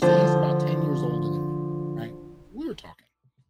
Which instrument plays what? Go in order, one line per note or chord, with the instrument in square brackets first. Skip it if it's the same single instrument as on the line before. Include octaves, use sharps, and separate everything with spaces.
[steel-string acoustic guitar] D3 F3